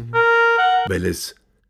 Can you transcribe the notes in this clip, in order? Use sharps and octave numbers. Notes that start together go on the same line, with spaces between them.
A#4
F#5